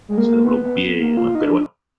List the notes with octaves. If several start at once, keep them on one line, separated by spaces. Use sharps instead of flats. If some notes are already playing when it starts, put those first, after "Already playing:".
G#3
A#3
B3
B3
A#3
F4
D#4
D4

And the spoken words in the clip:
se dobló un pie y demás, pero bueno,